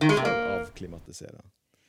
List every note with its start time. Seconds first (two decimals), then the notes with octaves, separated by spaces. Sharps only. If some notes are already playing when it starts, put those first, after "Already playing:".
0.01 D#3
0.09 G#3
0.17 C3
0.25 A#3